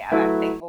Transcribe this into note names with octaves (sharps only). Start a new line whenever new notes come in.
F#3 A3 E4 B4